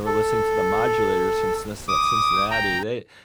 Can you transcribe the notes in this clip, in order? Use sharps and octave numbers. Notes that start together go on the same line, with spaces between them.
A4
D6 D#6
G5 A#5